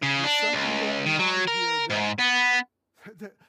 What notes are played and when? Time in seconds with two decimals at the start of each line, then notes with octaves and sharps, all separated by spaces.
0.03 C#3
0.24 D4
0.54 C#2
1.05 D#3
1.19 F#3
1.48 A#4
1.91 G#2
2.19 B3